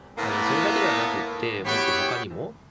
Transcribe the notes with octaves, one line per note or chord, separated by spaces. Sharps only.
A2 A#3 B3
B3 E4 F#4 G4 C#5 G5